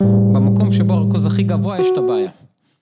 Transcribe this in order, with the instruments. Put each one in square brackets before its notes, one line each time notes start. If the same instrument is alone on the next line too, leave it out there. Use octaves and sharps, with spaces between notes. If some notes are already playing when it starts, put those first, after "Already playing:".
[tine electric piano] A2 G3
F#4